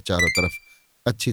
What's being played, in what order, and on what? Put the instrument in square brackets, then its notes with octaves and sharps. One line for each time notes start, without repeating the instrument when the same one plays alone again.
[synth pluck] B6
C7
D7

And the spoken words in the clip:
चारों तरफ़ अच्छी